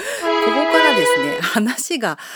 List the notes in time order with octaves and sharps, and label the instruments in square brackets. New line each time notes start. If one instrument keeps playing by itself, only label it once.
[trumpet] E4 [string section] G#4
[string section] B4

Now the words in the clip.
ここからですね話が